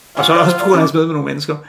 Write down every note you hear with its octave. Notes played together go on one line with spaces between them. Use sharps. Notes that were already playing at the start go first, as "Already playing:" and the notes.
C#4 D4 F4 F#5
A2 D5
C5
D5
E3 A3 C#4 D4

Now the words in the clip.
Og så er det også på grund af hans møde med nogle mennesker.